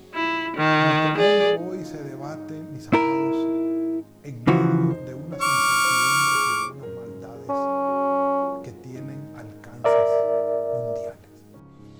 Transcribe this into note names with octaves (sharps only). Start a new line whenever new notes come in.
E4
D#3
G#4 D5
E4 A#4
C#3 E3 F3 F#4
C#6 D6 F6
C#4
A#4 D5 E5